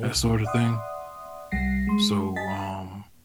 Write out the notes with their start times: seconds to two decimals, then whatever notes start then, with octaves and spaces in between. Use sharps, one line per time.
0.15 C2
0.44 D5 E5 F#5 C6 D#6
1.51 C2 G3 F#5 A#6 C7
1.87 G#3 C6
2.36 D#5 G#5 A5 A6 B6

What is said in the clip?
that sort of thing. So um,